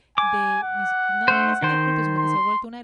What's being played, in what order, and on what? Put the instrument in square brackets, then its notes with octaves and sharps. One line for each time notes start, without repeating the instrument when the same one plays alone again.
[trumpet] G#5 [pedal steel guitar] D6
[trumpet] F#5
[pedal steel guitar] A3 C5
D#3 C5
[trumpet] C6